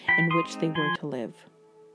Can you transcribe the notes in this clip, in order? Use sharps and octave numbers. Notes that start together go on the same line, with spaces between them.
F3 G5 B5
C6 D#6
G#3 C4 D#4
F3 G#5 C6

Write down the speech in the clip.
in which they were to live.